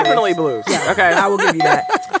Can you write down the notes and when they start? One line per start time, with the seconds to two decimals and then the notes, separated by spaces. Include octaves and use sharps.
0.05 F5
1.60 F#5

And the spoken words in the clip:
definitely blues. Okay, I will give you that.